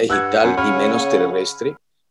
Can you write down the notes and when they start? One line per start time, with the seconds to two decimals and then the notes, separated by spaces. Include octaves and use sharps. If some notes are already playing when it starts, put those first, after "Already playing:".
0.10 G2 F#5 E6 F#6 G#6
0.44 F#2
0.57 C#3 C#4 B5 F6